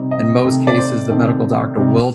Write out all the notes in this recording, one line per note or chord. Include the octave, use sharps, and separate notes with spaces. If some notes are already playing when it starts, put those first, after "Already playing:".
Already playing: C3 G3 C4 D#4
D#5
C3 D#3 A3 C4 D#4
D5
C5
C3 D#3 A3 C4
C3 G3 C4 D#4